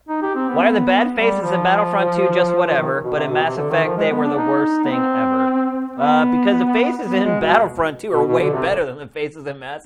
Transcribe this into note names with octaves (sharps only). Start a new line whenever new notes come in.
D#4
G4
C4
B3
G3
F3
F3
D#3
B2
C3
B2
C3
D3
D#3
F3
G#3
B3
D4
D#4
B3
C4
B3
B3
G#3
B2
B2
B2
D3
C3